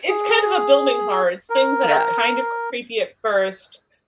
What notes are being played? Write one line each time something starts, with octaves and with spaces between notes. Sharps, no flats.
G#4
A#4